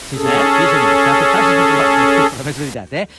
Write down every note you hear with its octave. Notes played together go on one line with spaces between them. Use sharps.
C#4 G#4 A4